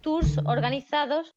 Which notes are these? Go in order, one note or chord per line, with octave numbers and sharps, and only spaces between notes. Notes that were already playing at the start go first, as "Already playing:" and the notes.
D3 D#3